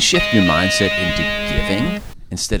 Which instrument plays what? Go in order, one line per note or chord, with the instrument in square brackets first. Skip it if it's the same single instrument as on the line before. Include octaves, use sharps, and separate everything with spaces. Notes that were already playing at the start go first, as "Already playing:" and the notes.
[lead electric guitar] G#3 D#5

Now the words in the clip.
shift your mindset into giving instead